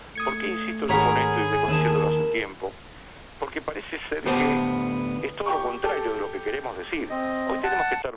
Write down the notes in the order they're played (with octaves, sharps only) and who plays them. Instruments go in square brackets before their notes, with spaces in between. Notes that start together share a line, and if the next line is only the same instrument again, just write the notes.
[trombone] A3 [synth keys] D#6 G#6 C#7
[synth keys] G#1 C#5 B5 [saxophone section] G#4 [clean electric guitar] A#4 F#5 A#5
[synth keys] D#2 [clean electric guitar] E4 A5 [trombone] A#4
[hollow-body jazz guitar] D2 A2 B3 G4 C5 A5
[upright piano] G4 G5 C#6
G4 A4
[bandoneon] C4 D#5
F#5 A5